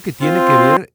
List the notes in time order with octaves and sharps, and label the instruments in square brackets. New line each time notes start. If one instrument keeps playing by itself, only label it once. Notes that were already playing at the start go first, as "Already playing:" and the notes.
[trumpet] C4 [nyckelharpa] F4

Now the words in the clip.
que tiene que ver